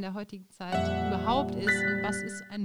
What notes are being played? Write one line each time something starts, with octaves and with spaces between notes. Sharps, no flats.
F2 A#2 G3 E5 F#5
F#6 A6 B6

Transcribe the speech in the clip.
der heutigen Zeit überhaupt ist und was ist ein